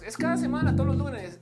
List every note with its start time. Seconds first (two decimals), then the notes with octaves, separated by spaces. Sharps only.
0.19 B2 F#3 B3 D#4 F#4
0.62 F#1 F#2 C#3 E3 G#3